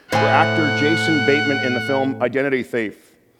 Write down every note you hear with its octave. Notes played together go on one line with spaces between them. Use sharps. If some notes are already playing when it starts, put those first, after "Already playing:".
A2 C5 F#5 G#5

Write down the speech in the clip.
for actor Jason Bateman in the film Identity Thief.